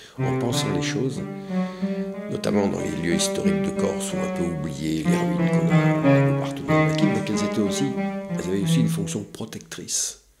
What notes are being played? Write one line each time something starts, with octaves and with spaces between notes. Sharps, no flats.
C3
D3
G3
F#3
G3
G#3
G#3
G3
G3
G3
G3
F#3
F3
E3
D#3
C#3
D#3
G3
G#3
G3
G3
F3
E3